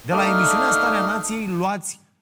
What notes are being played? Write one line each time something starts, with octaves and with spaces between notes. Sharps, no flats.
A3 A#3 D4 D#4 A#4 F6